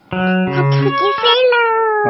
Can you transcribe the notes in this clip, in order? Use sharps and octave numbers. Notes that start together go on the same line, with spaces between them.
F#3
C#3
C#5
A4